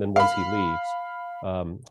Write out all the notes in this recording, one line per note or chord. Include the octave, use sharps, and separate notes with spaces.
F5 B5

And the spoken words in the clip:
then once he leaves um,